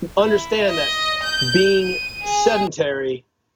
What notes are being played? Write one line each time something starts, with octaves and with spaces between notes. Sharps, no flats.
E4
D#5
G6
D#7
G#4